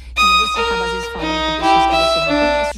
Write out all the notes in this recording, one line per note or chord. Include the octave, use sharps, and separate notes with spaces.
D#6
A#4
D#4
E4 G4
E5
D4